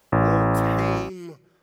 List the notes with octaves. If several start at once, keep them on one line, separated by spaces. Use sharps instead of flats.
A1